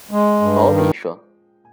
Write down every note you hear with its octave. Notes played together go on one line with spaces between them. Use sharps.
G#3
G2
D#3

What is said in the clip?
保比说。